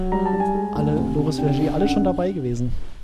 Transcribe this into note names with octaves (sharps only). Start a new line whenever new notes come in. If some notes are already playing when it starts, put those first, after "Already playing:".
Already playing: F#3
G3 A#5
A5
G3
G#5
G#3
D2
C3
C3
D3 G5
D3
F#2 F#5